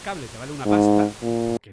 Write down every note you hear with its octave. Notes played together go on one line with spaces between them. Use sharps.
G#2
A#2